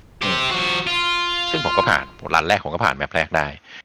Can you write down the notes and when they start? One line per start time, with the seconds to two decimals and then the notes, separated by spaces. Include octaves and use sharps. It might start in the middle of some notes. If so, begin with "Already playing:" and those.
0.22 C4 G4
0.51 F3 F#4
0.87 F4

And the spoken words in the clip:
อืมซึ่งผมก็ผ่าน run แรกผมก็ผ่าน map แรกได้